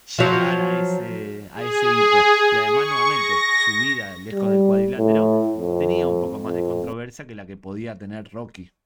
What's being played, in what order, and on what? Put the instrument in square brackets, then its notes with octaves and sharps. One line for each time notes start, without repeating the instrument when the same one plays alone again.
[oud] F3 F#3
[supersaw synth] G#4
C#6
A#6
[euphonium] G3
A2
F2
F2